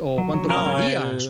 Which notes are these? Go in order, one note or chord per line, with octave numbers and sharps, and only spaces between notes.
F#3
F#3
C#4 A#4
C#4